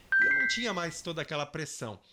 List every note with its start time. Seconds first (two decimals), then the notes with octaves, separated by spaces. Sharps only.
0.12 G6
0.22 B6
0.31 C7
0.40 B6